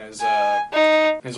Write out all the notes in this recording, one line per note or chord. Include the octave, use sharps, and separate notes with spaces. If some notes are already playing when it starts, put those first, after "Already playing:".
G#5
D#4